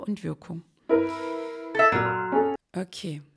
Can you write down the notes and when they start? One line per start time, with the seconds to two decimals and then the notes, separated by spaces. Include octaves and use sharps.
0.89 E4 A#4 B4
1.75 A4 E5
1.92 A#2 F#3 F6
2.05 C6
2.32 C#4 G#4 A4